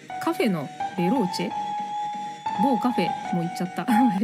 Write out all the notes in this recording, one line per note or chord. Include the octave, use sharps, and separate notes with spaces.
F#5
G5
G#5
A5
G#5
A5
G#5
G#5
G5
F#5
G#5
G5